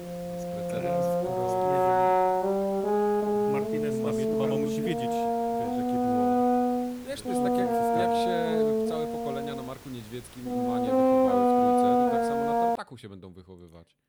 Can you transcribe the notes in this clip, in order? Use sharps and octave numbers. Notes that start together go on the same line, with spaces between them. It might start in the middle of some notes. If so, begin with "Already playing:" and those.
Already playing: F3
F3
F#3
G3
G#3
G#3
A3
A#3
B3
B3
A#3
A3
A#3
B3
C4
B3
A#3